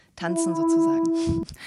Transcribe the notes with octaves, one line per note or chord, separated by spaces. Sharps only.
E4